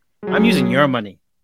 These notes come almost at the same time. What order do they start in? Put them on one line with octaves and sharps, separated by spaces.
G#3 F#3 G#4 C#4